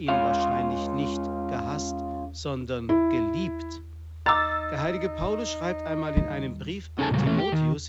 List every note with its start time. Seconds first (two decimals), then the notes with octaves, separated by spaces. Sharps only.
0.08 G#3 C#4 F4 C#5 F5
2.89 E4
4.26 D#4 A#5 D6 E6 A6
6.17 D#3 G3
6.99 C#4 D#4 G#4 A4 G#5 A5
7.11 A#2 C#3 F#3 G3
7.26 E3 A3 C#4
7.38 G4
7.52 D#3